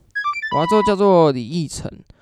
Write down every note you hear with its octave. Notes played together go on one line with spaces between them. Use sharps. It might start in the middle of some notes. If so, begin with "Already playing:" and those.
G#6
D6
D7
A6
B5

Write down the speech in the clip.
我阿祖叫做李义成，